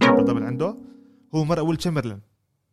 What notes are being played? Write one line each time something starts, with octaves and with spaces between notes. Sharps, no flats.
G#3 B3 C#4 A#4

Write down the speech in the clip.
triple double عنده. هو مرة ويل تشامبرلين